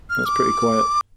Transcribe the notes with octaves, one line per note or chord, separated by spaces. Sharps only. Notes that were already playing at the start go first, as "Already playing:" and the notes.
F6
D6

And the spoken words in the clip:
That's pretty quiet